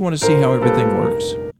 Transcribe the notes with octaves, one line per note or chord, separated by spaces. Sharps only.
A#1 A#4 C5
A#2 G3 A4 B4
F1 A#4